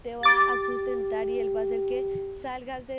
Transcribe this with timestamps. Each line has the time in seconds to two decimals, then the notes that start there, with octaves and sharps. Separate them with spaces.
0.23 G4 D6 A6